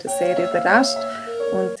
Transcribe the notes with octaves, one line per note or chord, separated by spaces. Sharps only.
C#5 G5
F5
E5
F5
C#5 E5
E5
A#4
C#5
C#5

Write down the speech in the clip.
sehr überrascht und